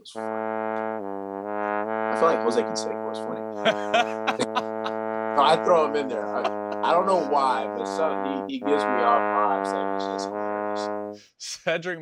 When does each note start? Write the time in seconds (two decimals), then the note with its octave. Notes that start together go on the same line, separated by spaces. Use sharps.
0.16 A2
1.01 G2
1.44 G#2
1.86 A2
3.55 G#2
3.98 A2
4.39 A2
6.09 G#2
7.78 G2
8.62 G#2
9.47 G2
10.31 G#2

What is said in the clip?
is funny. I feel like Jose Canseco was funny. I throw him in there. I, I don't know why, but so he, he gives me off vibes that he's just hilarious. Cedric